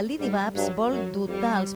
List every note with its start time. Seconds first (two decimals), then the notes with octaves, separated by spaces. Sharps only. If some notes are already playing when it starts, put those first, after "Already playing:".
0.20 G#2 G3
0.56 G2 F#3
0.91 F#2 F#3
1.27 F2 G3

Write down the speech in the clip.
l'IDIVAPS vol dotar els